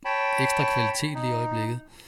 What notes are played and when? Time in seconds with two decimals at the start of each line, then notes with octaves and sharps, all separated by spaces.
0.05 C#5 G5 A5 B5
1.14 D#4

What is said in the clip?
ekstra kvalitet lige i øjeblikket.